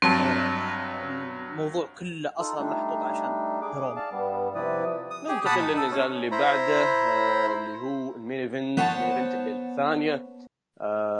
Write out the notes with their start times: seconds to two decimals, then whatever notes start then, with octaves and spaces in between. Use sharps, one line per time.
0.02 G2 F#3 C4 A5
2.40 D#4 F4 A4
2.60 G3 A3 D4 D#4
3.62 G#4 D6
3.96 D5 F5 A5
4.12 G2 G3 B3
4.55 C3 F3 E4 B4 D5 D#6
5.11 D#6
5.28 G4 G#4
5.46 F#5 A5 B5 D#6
5.60 D#4
5.77 A4
5.91 C#4
6.31 E4 C5 A#5 B5
8.77 B3 C5 C#5 F#5 G#5 A5